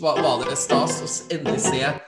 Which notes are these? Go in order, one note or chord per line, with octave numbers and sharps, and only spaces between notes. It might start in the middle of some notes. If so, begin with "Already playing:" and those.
E4 G4 G#4 C5
B4 D6
D#3 E3 B3 D4 F#4 A4
C5
G#2 D#3 A3
F2 D#3 F#4 A#5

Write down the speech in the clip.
Var, var det stas å endelig se